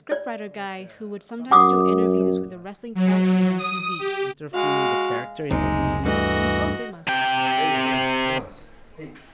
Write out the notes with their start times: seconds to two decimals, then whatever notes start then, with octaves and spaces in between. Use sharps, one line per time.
0.12 D5
1.51 F#2 F#5 D6 D#6
2.94 F#3
3.56 D#6
3.98 G4
4.54 G#3 F#4 F5
5.50 F#1 D2 C3 G#3 D#4
6.05 G2 E3 A3 F#4 D#5
7.07 C3 G5